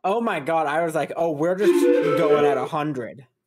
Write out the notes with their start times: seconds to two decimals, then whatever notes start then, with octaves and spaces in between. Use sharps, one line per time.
1.62 F4
1.72 D4
1.82 B4
1.92 C5
2.02 A4